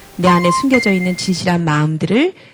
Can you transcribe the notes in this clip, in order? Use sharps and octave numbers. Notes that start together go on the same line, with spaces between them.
C6
C7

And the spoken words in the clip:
내 안에 숨겨져 있는 진실한 마음들을